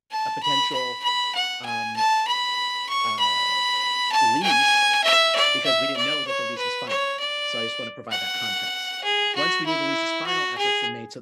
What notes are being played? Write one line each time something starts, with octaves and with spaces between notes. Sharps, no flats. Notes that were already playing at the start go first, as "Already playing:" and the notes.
A5
B5
B5
B5
F#5
G#5
A5
B5
C#6
B5
A5
G#5
E5
D5
E5
D5
C#5
B4
C#5
D5
F#5
G#4
F#4
E4
F#4
G#4